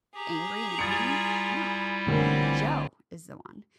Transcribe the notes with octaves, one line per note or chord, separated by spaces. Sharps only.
G4 G#4 A#5
G3 E4 F4 D#6 A6 C#7
A1 D3 C4 G4 G#4 A#4